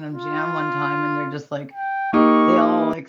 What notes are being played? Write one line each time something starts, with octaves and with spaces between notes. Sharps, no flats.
F4
G5
A#3 D#4 G4 C#6